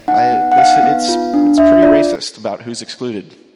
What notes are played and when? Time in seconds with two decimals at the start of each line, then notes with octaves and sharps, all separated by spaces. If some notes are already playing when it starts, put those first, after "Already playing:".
0.08 D#4 F#5
0.33 B3
0.52 F#5
0.57 D#4 F5
0.83 B3
1.09 F4
1.34 D4
1.58 D4 E5
1.82 F4 D5